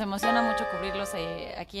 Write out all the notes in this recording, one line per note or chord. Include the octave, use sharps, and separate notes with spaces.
G#4 C5 D5 F5 G#5 D#6 A#6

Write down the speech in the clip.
emociona mucho cubrirlos eh, aquí